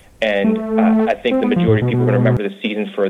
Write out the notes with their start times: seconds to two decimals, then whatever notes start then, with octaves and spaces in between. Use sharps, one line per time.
0.44 A3
1.31 C4
1.44 B3
1.56 F3
1.68 A2
1.82 B2
1.94 B2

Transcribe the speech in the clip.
And uh, I think the majority of people are going to remember the season for